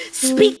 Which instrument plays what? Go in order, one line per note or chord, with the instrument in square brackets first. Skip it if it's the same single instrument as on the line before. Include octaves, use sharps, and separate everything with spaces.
[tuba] C4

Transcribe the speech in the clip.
speak